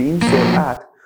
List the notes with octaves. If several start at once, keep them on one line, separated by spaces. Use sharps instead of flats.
F3 F#3 A#3